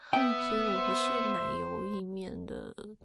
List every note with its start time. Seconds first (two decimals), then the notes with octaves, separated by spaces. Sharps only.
0.13 B3 E5 G5
0.76 C5